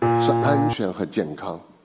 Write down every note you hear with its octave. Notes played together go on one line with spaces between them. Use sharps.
A#2
A#2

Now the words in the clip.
是安全和健康。